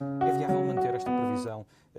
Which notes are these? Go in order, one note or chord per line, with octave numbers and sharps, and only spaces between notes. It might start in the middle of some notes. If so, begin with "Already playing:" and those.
Already playing: C#3
F#4
F#3
F#4
B3